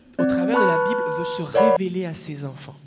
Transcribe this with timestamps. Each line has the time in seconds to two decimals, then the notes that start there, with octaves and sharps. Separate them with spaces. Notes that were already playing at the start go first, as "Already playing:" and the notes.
0.19 C4 D5
0.54 B4 A5 B5 C#6 F#6
1.54 A#4 C#5 D5 F#5 B5